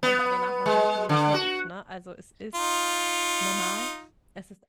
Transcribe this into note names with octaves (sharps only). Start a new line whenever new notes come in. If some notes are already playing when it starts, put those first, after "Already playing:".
B3
G#3
D3
F#4
D#4 F4